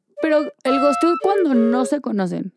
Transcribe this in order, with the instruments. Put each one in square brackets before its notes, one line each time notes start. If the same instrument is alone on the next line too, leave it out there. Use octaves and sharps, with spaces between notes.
[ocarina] D5
[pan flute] F5 [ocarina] E6
[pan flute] A4 [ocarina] D5
[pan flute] G#4 [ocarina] C#5